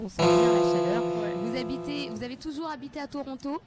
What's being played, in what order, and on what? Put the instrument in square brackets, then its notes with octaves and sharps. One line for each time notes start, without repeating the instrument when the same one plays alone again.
[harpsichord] E3 F3